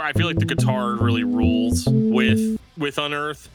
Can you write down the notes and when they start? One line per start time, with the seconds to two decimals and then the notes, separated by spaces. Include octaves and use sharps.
0.16 G#2 E3
0.37 G#2
0.58 B2 G#3
1.01 G#2 B3
1.43 F2
1.72 F2
1.87 C3 A3
2.29 G#2